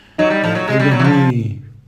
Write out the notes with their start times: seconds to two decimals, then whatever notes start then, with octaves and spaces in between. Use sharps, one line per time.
0.18 F#3 D#4
0.30 G3
0.44 F3
0.55 F#3
0.68 G#3
0.79 G3
0.91 F#3
1.00 E3
1.04 F3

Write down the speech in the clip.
hay días muy